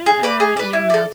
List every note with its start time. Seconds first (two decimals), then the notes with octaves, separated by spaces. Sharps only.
0.06 G#4
0.23 B4 D5
0.40 G#4
0.57 B4 D5
0.73 E4
0.90 A4 D5